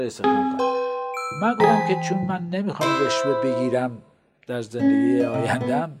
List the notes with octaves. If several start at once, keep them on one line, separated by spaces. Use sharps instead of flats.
C4 G#4
B4 G5 C6
E6 D7
E3 G#4 G5 A#5 B6
E4 C5
C#4
D#5
C3
B3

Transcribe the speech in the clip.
استخدام کنن. من گفتم که چون من نمی‌خوام رشوه بگیرم در زندگی آیندم